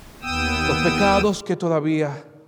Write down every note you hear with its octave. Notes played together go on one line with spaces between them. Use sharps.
D#2 B3 G5 D#6 E6